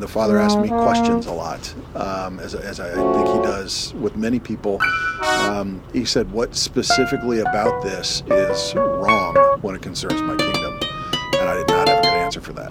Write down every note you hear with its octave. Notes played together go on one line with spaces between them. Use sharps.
G#3
A#3
F3 A3 C#4 F#4
E6 F#6 D7
D#4 F#4
F5
F#5
B4
D5
B4
C#5
C#6
C#5
D#4
D5
D6
D#5
B5
C#5
A4
F5
C6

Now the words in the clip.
the father asked me questions a lot, um, as as I think he does with many people. Um, he said, "What specifically about this is wrong when it concerns my kingdom?" And I did not have a good answer for that.